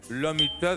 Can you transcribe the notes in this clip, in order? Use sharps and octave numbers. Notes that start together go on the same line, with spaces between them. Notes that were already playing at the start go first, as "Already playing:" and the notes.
G7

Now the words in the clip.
la mitad